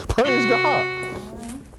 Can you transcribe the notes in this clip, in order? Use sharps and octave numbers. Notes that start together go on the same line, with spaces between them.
C3 F#4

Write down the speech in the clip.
Praise God.